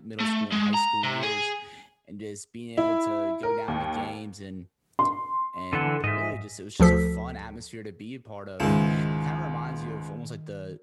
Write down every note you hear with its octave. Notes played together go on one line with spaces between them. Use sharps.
A3
G#3
A#5
C3
G#4
E4
A#4
D#2
C6
D3 E3 A4 F#5
G#2 D#5 E5
D2 F3 A4 B6
C#2 G#2 D#3 E4